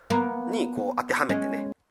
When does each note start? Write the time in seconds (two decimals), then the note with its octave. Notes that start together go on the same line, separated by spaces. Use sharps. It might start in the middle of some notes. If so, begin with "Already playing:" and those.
0.10 A#3 B3
1.29 G#3 C#4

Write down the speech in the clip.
に、こう、当てはめてね、